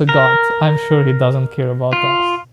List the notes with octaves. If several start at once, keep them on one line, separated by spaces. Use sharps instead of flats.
A#4
F4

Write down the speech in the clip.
a God, I'm sure he doesn't care about us.